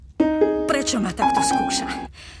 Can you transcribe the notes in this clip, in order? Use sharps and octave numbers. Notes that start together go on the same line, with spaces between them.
D#4
G#4
G#5
G#5
G5